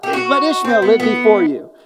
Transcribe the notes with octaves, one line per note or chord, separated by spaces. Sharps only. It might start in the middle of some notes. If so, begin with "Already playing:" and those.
G4
F#4
C4
B3
B3